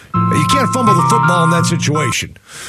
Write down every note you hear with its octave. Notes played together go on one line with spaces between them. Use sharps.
A2 F3 C6 E6
C6 E6
C3 E3 C6 E6
A#5 D6
C6 E6
D6 F6
A#2 F3
C6 E6